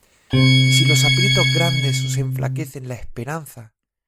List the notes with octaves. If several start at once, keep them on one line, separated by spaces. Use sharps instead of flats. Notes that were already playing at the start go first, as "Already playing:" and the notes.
C3 G#6 C#7